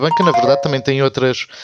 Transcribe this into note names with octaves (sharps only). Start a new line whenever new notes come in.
A#5
C6
F5
C#5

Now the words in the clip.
banca na verdade também tem outras